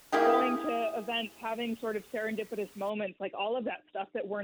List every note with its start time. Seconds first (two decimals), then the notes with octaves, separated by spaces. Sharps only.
0.12 A#3 E4 G4 G#4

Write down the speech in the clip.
going to events, having sort of serendipitous moments, like all of that stuff that we're